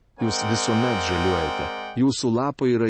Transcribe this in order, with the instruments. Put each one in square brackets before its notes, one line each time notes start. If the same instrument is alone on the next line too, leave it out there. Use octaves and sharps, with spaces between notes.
[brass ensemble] G#3 C4 A#4 D5 F#5 G5